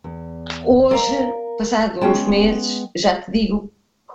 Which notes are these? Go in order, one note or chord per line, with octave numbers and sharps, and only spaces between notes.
E2
A#4 D5 F5 A#5
G#3 B3 C#4 G#4 G5 A5